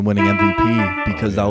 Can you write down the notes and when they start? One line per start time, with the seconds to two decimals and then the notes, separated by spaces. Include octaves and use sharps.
0.18 E4 E6 B6 D7 F7
0.38 E4
0.57 E4
0.78 D4
0.97 D4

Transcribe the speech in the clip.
winning MVP because that Oh, yeah.